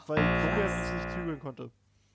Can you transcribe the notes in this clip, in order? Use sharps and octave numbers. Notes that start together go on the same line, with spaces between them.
A#1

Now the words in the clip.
weil krass. Dorian uns nicht zügeln konnte.